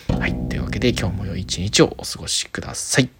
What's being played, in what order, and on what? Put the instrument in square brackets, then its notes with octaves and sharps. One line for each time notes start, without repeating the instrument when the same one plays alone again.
[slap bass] F1 B1